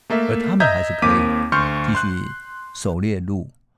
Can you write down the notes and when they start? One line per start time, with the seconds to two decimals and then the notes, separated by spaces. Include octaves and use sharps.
0.10 A3 A#3 A4 E5
0.60 D#5 E5 A#5 G6 G#6
1.02 D#2 A#3 C4 D6 B6 D#7
1.52 D2 C6 C#6 F6 G6 C#7
1.95 C6 F#6